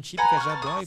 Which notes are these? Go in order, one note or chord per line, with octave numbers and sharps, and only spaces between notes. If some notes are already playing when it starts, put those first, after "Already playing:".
B4 F#5 G#5 A#5
C#6 F6
A5
C#6 D#6